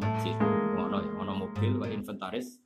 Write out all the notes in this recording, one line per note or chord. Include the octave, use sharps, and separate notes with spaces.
A2 A3
G#3 A#3
G#2
A#2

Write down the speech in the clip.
masjid, ono ya, ono mobil wa inventaris